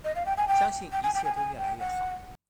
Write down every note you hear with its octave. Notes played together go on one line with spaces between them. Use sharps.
D#5
F5
G5
G#5
G5
G5
G#5
G5
G#5
G#5
G5
F#5